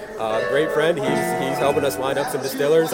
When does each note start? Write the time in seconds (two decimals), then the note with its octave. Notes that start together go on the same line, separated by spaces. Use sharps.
0.30 B4 C#5 D5 E5
1.05 F3 A#4 E5 F#5 B6
1.59 G2 F#4 D#7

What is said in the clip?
uh, great friend. He's he's helping us line up some distillers.